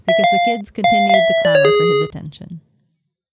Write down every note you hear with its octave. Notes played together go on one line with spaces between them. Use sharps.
E5
F5
F5
F5
E5
D5
C#5
G#4